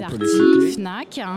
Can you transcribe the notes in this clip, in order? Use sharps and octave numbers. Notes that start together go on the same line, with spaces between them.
E4 G#4
E4
C#4 F#4